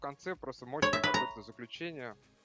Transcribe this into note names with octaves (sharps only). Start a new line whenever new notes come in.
C#5
E5
B4
A#5